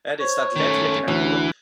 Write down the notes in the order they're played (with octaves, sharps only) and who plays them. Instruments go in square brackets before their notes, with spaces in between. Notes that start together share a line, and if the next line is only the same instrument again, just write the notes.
[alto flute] C5 [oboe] C#5
[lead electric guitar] D#3 A3 [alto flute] C#4
[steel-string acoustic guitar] D2 [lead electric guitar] E3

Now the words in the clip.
Hè, dit staat letterlijk in haar column.